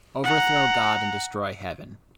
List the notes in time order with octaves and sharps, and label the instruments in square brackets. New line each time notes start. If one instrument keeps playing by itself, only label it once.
[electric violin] F#5 A#5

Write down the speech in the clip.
overthrow God and destroy heaven.